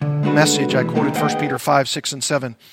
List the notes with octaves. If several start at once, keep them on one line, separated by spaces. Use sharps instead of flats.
D3
G#3 A3 D4 F#4 B4
E2 B2 E3
D#3 E3 A3 A#3 D4 D#4
G#4 B4 D#5 F#5 G5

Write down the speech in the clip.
message, I quoted 1 Peter 5, 6, and 7.